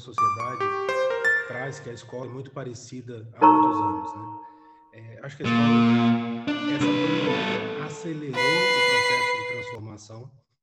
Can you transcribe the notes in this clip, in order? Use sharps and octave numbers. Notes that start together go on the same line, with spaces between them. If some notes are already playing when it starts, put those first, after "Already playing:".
D6
C#6
G4
C5
A#4
A6
D#4 A#4 C#5 A#5 C#6 E6
A#2
D4
C2 B4
B3 A4
B4 C7